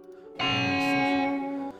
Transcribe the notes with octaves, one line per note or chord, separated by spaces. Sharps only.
C#4 F#5 C6